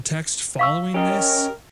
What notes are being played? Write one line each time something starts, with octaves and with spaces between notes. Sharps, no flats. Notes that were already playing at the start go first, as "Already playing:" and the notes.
F5 C#6 E6
C#4 G4 A#4 D#5